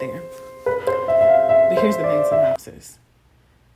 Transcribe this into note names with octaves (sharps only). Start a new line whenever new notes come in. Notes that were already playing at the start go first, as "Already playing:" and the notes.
Already playing: C5
B4
C5
E5
E5
F5
E5
C5
D5
E5